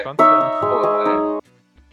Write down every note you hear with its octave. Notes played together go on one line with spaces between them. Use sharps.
D#4 C#5 E5
D#4
G#3
G#3
D#4